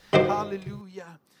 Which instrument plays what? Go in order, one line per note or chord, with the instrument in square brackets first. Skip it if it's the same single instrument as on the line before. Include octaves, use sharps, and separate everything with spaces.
[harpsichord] G2 D#3 E4 F#4 C5 D6